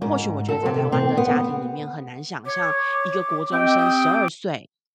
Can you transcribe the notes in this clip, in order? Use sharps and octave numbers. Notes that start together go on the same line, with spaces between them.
G#2
A4
C3
C4
B3
C#5 D6
C4 G4 D#5 G5
D#6